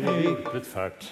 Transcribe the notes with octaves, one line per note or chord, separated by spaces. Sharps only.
D5
D5
D5